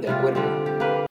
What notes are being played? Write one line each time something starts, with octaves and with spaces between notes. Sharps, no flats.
C3 G3 F4
D3 G3 C4
G4
A#3 B4